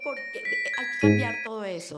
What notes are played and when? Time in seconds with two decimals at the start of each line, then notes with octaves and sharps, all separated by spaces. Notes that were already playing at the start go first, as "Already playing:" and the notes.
Already playing: D7
0.17 A#6
0.45 B6
0.74 G#6
1.01 G#2 D#7
1.30 D#7